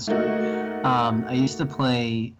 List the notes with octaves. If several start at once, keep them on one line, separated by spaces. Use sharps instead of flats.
A3 A#3 D#4 F#4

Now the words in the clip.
story. Um, I used to play,